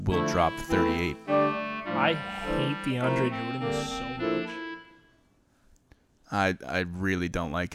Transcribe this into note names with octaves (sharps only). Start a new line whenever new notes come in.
D3 F3 A3 E4
E3 A3 C4 E4
D3 G3 A3 D4 G4 D5
A2 F3 G3 A3 D4 F4
E3 A3 D4 A4 C5
C3 F3 A3 C4 E4 A#4
C4
D3 G3 A#3 C4 D4
C4
F3 A#3 D4 E4 A4
E4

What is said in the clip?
will drop 38. I hate DeAndre Jordan so much. I I really don't like